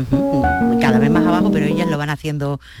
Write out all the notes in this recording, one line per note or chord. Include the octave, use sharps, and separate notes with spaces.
C#4
F#5
A#3
A3
D#4
G3
B4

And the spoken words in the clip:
Cada vez más abajo, pero ellas lo van haciendo